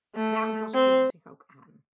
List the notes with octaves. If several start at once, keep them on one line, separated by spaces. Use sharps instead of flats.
A3
C4